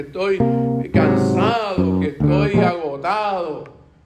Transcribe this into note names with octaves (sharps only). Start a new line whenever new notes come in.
C3 A#3
G#2 C3 F#3
F#2
D2 D3
A#2 F3 F#3 G#3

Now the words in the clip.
estoy cansado, que estoy agotado.